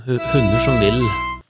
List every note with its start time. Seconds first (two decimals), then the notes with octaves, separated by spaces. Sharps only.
0.19 B1 E4 E5 E6
1.01 C6